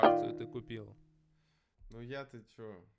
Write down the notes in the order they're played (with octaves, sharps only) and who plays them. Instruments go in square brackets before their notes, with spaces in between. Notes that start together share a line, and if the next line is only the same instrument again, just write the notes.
[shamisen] D#3 F4 D5